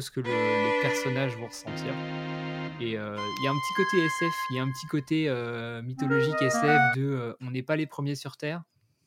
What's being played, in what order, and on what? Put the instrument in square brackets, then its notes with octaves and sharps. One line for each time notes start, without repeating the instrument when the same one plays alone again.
[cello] D4 B4
[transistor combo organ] D#2 D#3 C4 F4
[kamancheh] C6
[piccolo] G#6
[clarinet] C4
A#4
D#5
A#3
F#5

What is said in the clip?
ce que le- les personnages vont ressentir. Et euh, il y a un petit côté SF, il y a un petit côté euh, mythologique SF de euh, on n'est pas les premiers sur Terre.